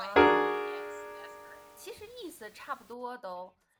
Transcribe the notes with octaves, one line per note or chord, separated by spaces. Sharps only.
D4 F#4 G#4 A#4